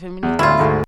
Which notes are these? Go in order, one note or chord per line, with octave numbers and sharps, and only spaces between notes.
E2
D2 A2 E4 F4
D2 G#2 D3